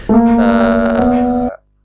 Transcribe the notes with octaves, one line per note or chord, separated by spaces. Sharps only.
A3
A#3
B3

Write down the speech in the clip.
uh,